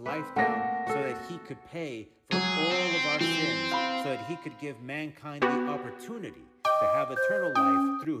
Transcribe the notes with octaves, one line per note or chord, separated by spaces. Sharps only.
C4 B4
A3 A#3 F#5 A#6
F#4 A4
F#3 G#4
C4
E3 C4
F5 B5
B3 F#4 G4
D#5 G5 D6
C5 G6
C#4 G5 D#6